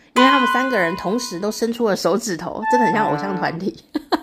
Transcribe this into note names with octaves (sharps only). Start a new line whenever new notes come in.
B4 C6
A5
D3